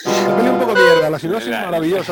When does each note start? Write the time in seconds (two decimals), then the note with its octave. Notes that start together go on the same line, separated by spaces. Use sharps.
0.06 B2 G3 G#3 F4
0.75 B4 C5 F#6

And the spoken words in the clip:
La peli un poco mierda, la sinopsis La- maravillosa.